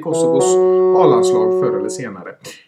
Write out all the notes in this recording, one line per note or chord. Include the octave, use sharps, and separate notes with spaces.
E3
F#3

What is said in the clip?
Kosovos A-landslag förr eller senare.